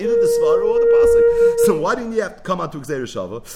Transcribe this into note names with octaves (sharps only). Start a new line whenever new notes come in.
A#4
A#4